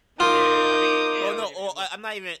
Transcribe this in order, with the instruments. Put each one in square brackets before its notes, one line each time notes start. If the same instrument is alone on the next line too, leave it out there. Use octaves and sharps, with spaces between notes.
[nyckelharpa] D#4 A#4 [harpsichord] F4 [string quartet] D6 D#6 G6